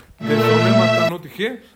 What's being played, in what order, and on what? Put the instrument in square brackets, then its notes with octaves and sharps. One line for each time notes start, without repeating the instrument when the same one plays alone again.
[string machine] A#2 A3 E5